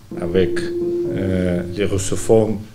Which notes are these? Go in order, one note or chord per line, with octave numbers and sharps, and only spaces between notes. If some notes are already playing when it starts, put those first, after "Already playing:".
F3
F3
F3
F3
C#4
F3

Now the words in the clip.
avec euh, les russophones,